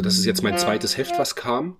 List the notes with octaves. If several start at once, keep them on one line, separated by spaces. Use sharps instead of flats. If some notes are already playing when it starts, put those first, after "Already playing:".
Already playing: F#3
F3 F4
F4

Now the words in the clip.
das ist jetzt mein zweites Heft, was kam.